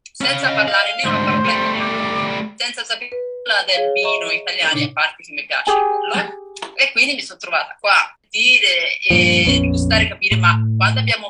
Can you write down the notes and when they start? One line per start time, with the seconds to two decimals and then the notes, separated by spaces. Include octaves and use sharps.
0.21 C#4 F5
0.47 D#5
0.68 F5
1.04 D2 G#2 C5
1.46 G3 A3
1.79 D6
3.12 B4
3.74 G#4 C#5 F5
4.03 D#5 E5 A#5 C#6
4.71 A#2 C#3 D4 D#4
5.67 G4 G#4 G#5
9.10 G2 A#2 F3
9.45 A#1 F2 B3 C#4
10.31 A2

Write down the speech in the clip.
senza parlare né una parola italiano, senza sapere del vino italiano, a parte che mi piace dirlo. E quindi mi sono trovata qua a dire e gustare capire ma quando abbiamo